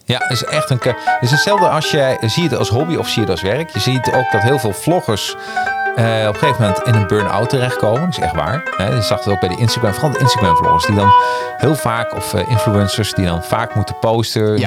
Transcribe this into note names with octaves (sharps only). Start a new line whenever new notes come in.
F#5
A3 E5
A3 E5
D#5
A4
E5
D#4
D#4 F#5
A4
G5
D#4
B5
A5
A4
G4 G5
E4
E4
B3
G4
B3
B3
G4
D#4
D#4
F#4
D#4
A5
A4 G5
D#4
D#4
A4
D#4
A3
G4
A3
F#5
A3 G5
G4
A3
A3
A4
D#4 B4
D#4
A4
G4
A4
D#4
D#4 B4
G4
A4
D#4
B4
G4
F#4 E5
A4
F#5
C4
E5
C4
C5
C4 D#5
C4
F#4
F#4
A4
B3
F#4
A4
C5
F#4 B4
C5
B3 B4
B3 B4
B3 C5
A4
F#4 B4
D#4
F#4
D#4
D#4
D#4
A4
A4
D#4
F#4
F#4
D#4
F#4
D#4
F#4
A4